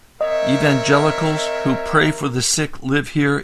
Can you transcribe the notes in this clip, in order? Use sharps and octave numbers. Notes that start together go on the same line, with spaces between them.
C4 A#4 C#5 D#5 E5